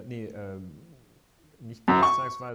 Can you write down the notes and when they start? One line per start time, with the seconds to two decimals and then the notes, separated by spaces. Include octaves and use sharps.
1.88 F#2
2.03 C#6